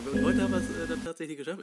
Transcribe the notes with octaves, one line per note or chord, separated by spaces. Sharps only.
G1 G#3 B3 C4 G#6